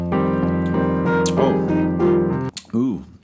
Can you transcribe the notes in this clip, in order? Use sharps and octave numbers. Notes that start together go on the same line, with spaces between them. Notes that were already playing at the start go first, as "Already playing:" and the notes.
Already playing: F2
D#3 G3 C4 G4
F2
D#3 G3 C4 G4
F2 A#4
D#3 G3 C4 G4 G#4
F2 D#4
D#3 G3 C4 F4 G4
C3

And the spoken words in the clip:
Oh. Ooh.